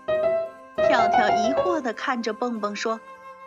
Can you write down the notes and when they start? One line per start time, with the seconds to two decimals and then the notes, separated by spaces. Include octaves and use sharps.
0.08 D#5
0.23 E5
0.78 D#5
0.83 E5
0.99 F5
1.14 F#5
1.29 F5
1.44 E5
1.57 C#5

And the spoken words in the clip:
跳跳疑惑地看着蹦蹦说